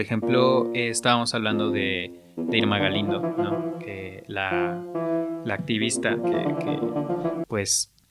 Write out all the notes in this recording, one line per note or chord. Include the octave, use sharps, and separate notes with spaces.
A#2
F2
E2
F2
A#2
D3
E3
F3
E3
F3
E3
F3
E3
C3
A#2
A#2
F3
E3
D3
E3
D3
A#2
D3
F3
E3